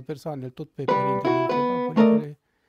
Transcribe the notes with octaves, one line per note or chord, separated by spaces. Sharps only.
G3 B4
E4 F#4
B3 B4
A3 A#4 D5 D#5